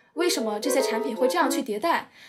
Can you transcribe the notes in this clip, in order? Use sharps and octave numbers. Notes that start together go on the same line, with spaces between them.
G4 A#4
A4 E5
F#4 B4 C5 D5
G#4 A4 E5 A#5
F4 C5 C#5 A5
C#4 E4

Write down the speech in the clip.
为什么这些产品会这样去迭代？